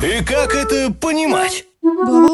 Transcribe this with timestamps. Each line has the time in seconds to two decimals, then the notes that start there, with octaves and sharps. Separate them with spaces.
0.32 B4
0.43 A4
1.27 F#4
1.83 E4
1.97 F#4
2.11 E4